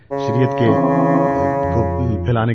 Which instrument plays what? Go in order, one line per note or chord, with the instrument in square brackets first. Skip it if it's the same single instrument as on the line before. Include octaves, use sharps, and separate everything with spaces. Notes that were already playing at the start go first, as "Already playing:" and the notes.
[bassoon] C#3
[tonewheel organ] E3 C4 C#4
F2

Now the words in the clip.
شریعت کے کو پھیلانے